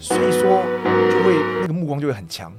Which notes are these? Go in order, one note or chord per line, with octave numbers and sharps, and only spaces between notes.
G#2 F#3 B3 F#4 B4
G#2 F#3 B3 F#4 A#4